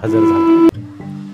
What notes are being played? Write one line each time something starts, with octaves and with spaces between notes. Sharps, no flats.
E4